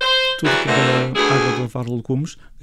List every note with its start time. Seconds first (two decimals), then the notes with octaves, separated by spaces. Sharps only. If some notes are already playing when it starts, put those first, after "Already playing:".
0.02 C5
0.44 E2 F#3 G3 C4 E4 F#4
0.67 A#2 D3 E3 G3 A3 C4
1.15 D2 B2 B3 E4 G#4